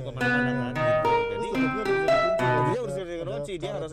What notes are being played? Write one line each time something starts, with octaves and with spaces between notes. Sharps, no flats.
B3
D#3
A#4
C4
G4
E5
B2